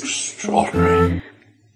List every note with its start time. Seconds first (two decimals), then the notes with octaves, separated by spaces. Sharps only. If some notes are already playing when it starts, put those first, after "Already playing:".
0.44 G#3
0.74 F2 E3 A4